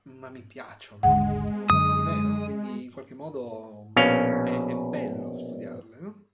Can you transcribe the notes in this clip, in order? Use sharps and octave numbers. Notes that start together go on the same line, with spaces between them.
G#1 D#2 D3 G#3 F#5
F#2 D3 D#6
A#1 B2 C#4 F5